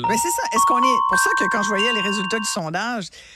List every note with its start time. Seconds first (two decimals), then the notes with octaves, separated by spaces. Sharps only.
0.04 A#5
0.56 C#6
0.83 C6
1.13 G6
1.79 F7